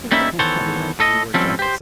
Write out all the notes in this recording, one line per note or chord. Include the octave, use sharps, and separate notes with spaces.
G3 A#3 C#4 D#4 E4 E5
D#3 E3 B3 A4 C5 C#5
A2 A4 D#5
F3 G3 C4 C#4 A4
G4 C5